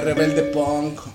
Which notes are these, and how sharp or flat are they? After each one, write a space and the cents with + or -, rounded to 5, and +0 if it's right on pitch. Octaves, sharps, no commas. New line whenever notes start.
D4 +10 C#5 +20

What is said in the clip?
Rebelde Punk